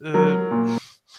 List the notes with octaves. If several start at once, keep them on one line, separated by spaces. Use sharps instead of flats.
F#3 A#4
A#2